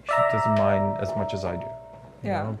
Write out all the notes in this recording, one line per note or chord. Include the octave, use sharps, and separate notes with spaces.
D5 E5 A#5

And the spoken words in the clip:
she doesn't mind as much as I do. You Yeah, know?